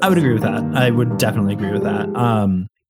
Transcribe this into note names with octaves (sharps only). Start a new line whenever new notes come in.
G2
D#3
G2 A#3
D#3
G2
D#3
G2
D#3
G#2
F3
G3
G#2 G#3
F3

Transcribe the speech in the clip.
I would agree with that. I would definitely agree with that. Um,